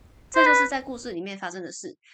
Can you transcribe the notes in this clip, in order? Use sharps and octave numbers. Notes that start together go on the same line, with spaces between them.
C5
B4